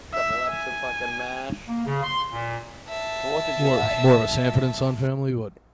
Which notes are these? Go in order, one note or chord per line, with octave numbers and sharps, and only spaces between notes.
E5
G#5
A#3
C#3
C6
A#2
E5 A5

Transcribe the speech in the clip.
Couple eps of fucking mash. Fourth of More, July. more of a Sanford and Son family, but